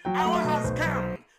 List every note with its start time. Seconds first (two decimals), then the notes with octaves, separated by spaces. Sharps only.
0.05 F#3 G5
0.20 F#5
0.25 A3
0.35 E5
0.44 B2
0.50 D#5
0.64 B1 C5
0.84 F#3
0.95 C5